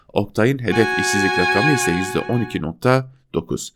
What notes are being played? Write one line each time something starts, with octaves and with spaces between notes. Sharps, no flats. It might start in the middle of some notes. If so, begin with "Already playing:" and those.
F#4 G#5